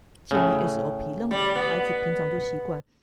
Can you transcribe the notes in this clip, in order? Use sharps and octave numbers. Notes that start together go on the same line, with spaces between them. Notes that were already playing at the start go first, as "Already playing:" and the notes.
A2 C#3
G3
B3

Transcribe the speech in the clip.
建立 SOP，让孩子平常就习惯，